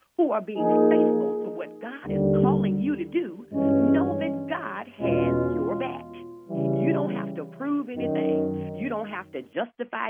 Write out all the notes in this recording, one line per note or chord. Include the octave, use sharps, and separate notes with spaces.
F3 A#3 D#4 G#4
D#2 D3 G3
G2 E3 G#3 C#4
E2 B2 G#3 C#4 F4
C#3 E3 G3
F#2 D#3 F#3